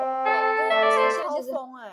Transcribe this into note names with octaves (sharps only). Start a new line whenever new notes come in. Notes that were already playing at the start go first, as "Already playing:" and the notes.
Already playing: C4
A4
A3 E5
D5
C5